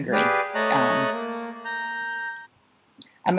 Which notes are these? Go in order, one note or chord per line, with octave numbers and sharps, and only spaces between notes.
G4 G#4 B4 D5 F5
A3 C#5 D#5 A5 A#5 F#6
A#3
A#5 G6